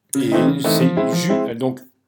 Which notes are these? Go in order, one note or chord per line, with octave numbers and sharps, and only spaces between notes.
C#3
E3 A3 C4 D#4
C#3
E3 A3 C4 D#4
F3
G#3 C4 E4
F3
G#3 C4 E4